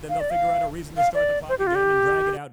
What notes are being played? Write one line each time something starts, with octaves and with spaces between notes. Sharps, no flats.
F5
D5
F5
F5
D5
C5
G4
F4
G4